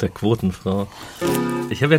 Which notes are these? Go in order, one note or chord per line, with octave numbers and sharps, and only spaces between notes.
C#3 F3 B3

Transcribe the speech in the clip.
der Quotenfrau. Ich habe ja